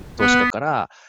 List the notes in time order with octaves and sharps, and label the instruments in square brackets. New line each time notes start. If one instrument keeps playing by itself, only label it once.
[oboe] B3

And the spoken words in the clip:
投資家から